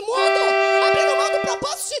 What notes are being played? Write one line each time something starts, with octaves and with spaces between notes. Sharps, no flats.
G4 E5